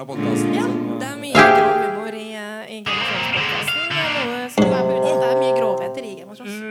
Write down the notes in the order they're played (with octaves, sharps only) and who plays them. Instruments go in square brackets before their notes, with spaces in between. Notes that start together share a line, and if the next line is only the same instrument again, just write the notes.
[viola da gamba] A#2 D3 [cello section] G#3 C#4 F4
[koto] G4 G#4 E5 F5
[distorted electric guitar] D3 G#4
A#3 C4
D3 G#3
F5
D3
A#3 D4
[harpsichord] G#2 F#3 [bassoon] C3